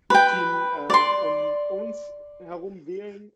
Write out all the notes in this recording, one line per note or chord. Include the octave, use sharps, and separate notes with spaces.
B4 G5
D5 C6